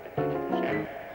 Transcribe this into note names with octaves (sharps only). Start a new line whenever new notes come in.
D2 C#3 F#4 A4 C5 F5
C#4 F4 G#4
F#3 B3 C#4 E4 F4 G#4
D#2 G#2 G#3 A3 B6